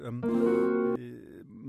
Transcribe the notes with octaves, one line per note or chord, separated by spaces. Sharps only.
A#3
F4
C4
A#4
F#4